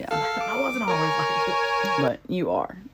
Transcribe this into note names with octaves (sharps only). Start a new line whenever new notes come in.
A4 F5
D6
A#4 C#5 G#5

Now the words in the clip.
Yeah. I wasn't always like this. But you are,